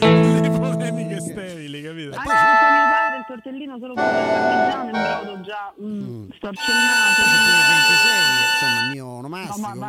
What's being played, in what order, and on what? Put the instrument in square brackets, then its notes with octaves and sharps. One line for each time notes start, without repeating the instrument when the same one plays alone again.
[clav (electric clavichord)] E3 A3
[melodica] E5 A5
[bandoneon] F#2 A2 C3 D4 F#4 F#5
E2 G#3 A#4 F#5 G5 C#6
[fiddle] A5 F#6